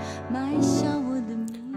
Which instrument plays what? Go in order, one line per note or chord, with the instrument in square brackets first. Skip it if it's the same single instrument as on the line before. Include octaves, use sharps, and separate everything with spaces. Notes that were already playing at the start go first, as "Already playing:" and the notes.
[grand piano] A#2 F#3 C#4 E4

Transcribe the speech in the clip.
埋下我的名。